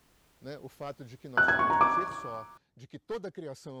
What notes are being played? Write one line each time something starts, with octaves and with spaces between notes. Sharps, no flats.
F#6
G#6
C#6
A#5
D6